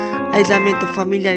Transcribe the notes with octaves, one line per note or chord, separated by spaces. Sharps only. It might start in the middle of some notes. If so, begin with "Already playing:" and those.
Already playing: G#3 G#4
C#4
F3
F3 C5
C4